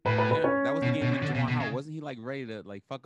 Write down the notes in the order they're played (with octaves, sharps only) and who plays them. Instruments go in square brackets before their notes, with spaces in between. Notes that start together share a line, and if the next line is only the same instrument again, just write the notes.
[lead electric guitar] A2 [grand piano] B4
[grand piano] B4
B4
C#4 C#5
[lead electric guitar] B2
B2
D3
B2
B2
C#3